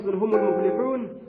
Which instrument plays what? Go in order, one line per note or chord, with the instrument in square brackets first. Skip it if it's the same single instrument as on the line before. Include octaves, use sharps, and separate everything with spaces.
[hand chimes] E4 G#4 C5 G5